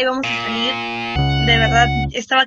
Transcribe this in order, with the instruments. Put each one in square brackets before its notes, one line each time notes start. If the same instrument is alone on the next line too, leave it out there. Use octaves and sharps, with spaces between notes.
[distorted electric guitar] A#2
[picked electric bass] C#2 C#3 [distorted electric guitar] F#5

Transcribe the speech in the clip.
íbamos a salir, de verdad, estaba